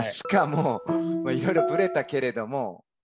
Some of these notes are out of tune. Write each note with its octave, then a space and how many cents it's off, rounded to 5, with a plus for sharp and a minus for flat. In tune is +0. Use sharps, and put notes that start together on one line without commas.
B4 +0 E6 +0
F3 +0 E4 +0
F#4 -20 E5 +40